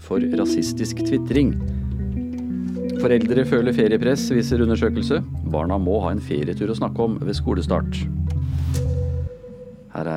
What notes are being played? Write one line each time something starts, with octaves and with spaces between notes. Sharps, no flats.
B3
E4
E4
A#2
A#2
E4
B2
C#2
G3
C#2
B2
G3
B3
B3
F#3
F#3
B3
B3
A#3
D3
A#3
A#3
A#3
F3
A#3
C#3
E2
A#3
A#3
C#3
C3
E2
D#3
E2
E2
C3
C3
C3
G#3
C3
C3
C3
D3
D#2
D3
F#3
F#3
D3
E2
C3
E2
C3
E2
E2